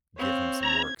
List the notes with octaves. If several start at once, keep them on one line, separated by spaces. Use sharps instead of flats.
C4 C#5 F5
A#5 G#6